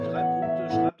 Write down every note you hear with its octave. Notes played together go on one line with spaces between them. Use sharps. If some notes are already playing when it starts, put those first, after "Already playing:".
Already playing: A2 E3 B3 E4 C#5
F#5
E5
A2 E3 B3 E4 F#5